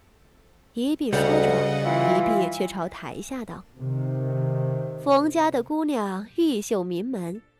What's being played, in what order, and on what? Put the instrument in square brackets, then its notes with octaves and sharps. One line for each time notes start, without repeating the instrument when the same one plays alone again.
[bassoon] D2 [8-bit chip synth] C#3 F#5 [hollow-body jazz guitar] G3 [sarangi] D#5
[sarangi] E3 [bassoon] F4
[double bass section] C3 D#3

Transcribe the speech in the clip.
一碧说着，一碧却朝台下道：“冯家的姑娘玉秀名门。”